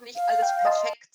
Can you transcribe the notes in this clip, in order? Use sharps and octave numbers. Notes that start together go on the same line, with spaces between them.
F5
G5
D#5 A5 C6